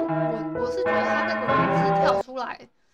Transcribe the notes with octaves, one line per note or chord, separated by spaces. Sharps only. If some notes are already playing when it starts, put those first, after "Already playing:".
Already playing: E4
D#3
B4
G#2
B2 C#5
E3
G3
E3
G3
C#5